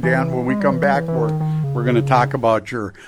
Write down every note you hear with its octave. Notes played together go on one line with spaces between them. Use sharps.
E3
G#3
G3
E3
G3
E3
E3
D#3
D#3
C#3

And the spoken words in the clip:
Dan, when we come back, we're, we're going to talk about your